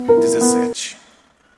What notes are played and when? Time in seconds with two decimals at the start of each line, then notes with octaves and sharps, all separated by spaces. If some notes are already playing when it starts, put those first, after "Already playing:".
Already playing: B3
0.08 A#4
0.17 E4
0.41 B3